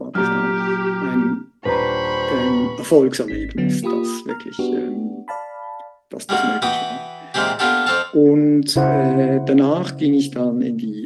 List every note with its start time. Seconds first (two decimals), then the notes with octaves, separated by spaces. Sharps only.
0.15 F#2 A#2 G4 A#5 F6
1.65 D#1 D4 B4 C5 A#5 B5 C#6
3.28 G#1 C#4 B6
3.57 D3 F#3 B3
3.83 A#3 F4 G4 B5 D#6
4.29 A#5 F6
4.59 B3 D4 F#4 G4
5.28 D5 F5 A5 B5
6.29 G3 G#3 A#3 F#4
6.62 E3 F#4 B4 G5 D#6
7.34 A#2 D#3 E3 G#3 C4 G4
7.59 A#3 B3 D4 F4 G4 A4
7.86 F2 C4 A4 F5 A5
8.76 C#3 E4 C5 F#5